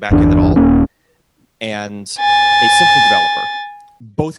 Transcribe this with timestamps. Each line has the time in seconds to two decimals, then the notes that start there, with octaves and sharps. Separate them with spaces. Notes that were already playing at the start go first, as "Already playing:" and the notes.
0.11 G1 E2 D4
0.56 D#1 A#3 C#4
2.18 G#5 A6